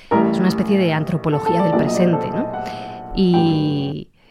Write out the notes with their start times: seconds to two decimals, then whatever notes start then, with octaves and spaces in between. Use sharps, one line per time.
0.11 A1 A2 G3 A#4
1.32 A4
1.46 A4
1.59 D5
1.72 A#1 A#2 F#3 D5
1.87 D#5
1.95 D5
2.00 C5
2.13 A4
2.33 D#5
2.54 F#5
3.34 A1 G2 F#3 G5